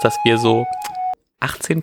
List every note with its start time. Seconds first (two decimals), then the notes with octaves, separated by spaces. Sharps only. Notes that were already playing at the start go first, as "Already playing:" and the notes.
Already playing: G#5
0.44 F#5
0.75 G#5
0.91 F#5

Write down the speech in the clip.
dass wir so 18